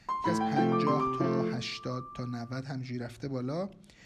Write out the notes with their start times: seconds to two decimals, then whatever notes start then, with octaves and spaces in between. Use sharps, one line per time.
0.09 C6
0.24 A2 B5
0.40 G5
0.56 F3 A3 G5
0.72 D6
0.87 C3 C6
0.99 D6
1.20 F3 A3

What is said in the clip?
که از 50 تا 80 تا 90 همجوری رفته بالا.